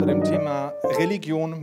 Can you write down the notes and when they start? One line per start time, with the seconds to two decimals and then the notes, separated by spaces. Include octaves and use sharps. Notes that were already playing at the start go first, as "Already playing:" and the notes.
Already playing: G2 D#3 F#3
0.08 D5
0.22 D#5
0.34 D5
0.84 C5
0.96 A4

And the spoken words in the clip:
bei dem Thema Religion